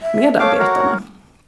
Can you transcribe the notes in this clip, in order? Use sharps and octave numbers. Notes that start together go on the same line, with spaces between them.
E5
A3 C#5 F5 D6
F#4 A#4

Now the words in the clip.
medarbetarna.